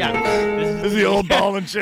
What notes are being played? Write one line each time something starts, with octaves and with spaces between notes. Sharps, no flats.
A#3
A4
G#3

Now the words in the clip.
Yeah, this is This is the old ball and chain.